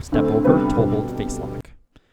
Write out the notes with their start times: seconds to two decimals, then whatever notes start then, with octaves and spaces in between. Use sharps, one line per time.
0.12 D2 D3 A3 C4
0.45 D2 C3 G3 B3 D4 B4
0.78 B2 G3 D4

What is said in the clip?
Step Over Toe Hold Face Lock.